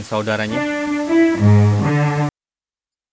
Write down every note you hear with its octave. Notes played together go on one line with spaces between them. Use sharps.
D4
E4
G#2
D3